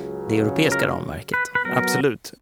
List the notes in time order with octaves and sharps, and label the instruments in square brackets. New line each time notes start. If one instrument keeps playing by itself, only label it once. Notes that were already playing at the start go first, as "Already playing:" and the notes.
Already playing: [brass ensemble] C#2 C#3 F#3
[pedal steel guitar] A#4
B4
B4
[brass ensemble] F#3 B3 F#4 [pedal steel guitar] A#4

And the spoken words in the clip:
det europeiska ramverket. Då. Absolut.